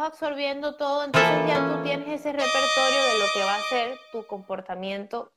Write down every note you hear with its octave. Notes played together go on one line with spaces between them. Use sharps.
E3 F3 A#3 A4 E5
C#4
D#5 D6